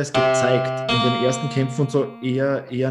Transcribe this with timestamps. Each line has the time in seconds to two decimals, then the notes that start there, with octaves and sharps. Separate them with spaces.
0.15 C3
0.89 A#3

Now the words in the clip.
es gezeigt, in den ersten Kämpfen und so eher, eher